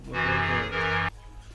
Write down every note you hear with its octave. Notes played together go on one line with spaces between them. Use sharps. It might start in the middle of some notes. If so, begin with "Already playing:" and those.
F#2 E3 F#4
G#4
F#2 E3 A#4